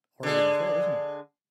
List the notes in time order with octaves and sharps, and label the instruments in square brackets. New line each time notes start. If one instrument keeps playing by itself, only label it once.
[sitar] D3 G#3